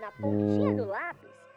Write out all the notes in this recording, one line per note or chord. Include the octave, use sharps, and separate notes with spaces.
G#2